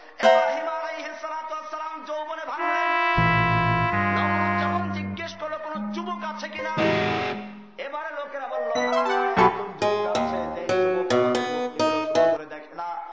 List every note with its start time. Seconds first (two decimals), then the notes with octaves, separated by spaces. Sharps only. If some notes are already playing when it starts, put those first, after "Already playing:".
0.23 C5 E5 F#5 A#5
2.59 E4 F4
3.17 A1 A#2 E3
3.92 G2 G#3
5.75 G#3
6.55 C5 C7
6.78 E2 A2 E3 G#3 F#4 G4 D#5
8.50 D#5
8.75 B3 B6
8.92 E5 C6
9.05 G4 F#5 A5
9.37 B1 F#4 G4 A4 G#5 B5 C#6
9.82 G#3
10.15 D#2
10.69 F#3
11.10 B2
11.35 B3
11.79 D#4
12.15 E3